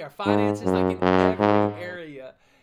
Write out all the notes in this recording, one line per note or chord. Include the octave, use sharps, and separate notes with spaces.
G#2
F#2
F#2
G#2